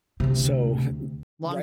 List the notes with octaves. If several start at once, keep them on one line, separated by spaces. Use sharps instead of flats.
D2 C3